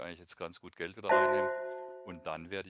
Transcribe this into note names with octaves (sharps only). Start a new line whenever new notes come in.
F#4 C5 E5 A5